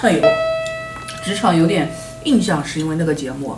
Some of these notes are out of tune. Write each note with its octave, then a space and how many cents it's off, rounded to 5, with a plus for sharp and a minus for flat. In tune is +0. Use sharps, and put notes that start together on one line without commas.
E5 -30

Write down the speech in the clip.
哎呦，职场有点印象，是因为那个节目。